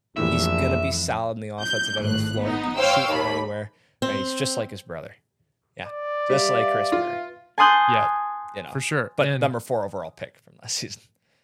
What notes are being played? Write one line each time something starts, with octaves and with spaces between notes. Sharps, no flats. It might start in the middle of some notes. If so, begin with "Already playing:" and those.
A#1 F2 A2 E3 G3 E5
G6
G#1 A2 F#6
B3 D#4
C5 C#5 F5 G5 E6
D#2 B5
C4
D5
G3 B4 E5 F5
F4
G#5 A5 C6 D#6 F#6 G6